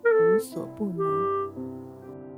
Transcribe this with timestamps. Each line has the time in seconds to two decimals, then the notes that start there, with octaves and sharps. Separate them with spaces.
0.05 A#4
0.11 A4
0.97 G4